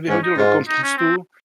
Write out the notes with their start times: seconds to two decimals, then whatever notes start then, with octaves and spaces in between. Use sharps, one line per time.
0.08 G#2 C#4
0.23 D#4
0.38 G#2 F4
0.68 D#4
0.83 C#4
0.98 C4